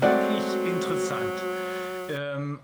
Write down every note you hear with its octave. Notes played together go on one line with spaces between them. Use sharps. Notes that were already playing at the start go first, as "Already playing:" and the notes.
F#3 G#3 A3 C4 F#4 D5 F#5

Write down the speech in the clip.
wirklich interessant. Ähm,